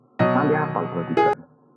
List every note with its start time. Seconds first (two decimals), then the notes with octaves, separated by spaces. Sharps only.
0.19 B2 F#3 D#5
1.17 G#4